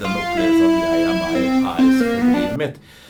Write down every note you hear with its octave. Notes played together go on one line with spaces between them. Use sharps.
F4
E4
C4
C4
A#3
B3
D4